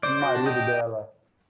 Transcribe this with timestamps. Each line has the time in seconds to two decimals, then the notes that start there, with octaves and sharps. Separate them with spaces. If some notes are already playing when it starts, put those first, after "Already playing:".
0.03 C5 D5
0.21 F#4
0.34 D4
0.46 G4 D#5 G5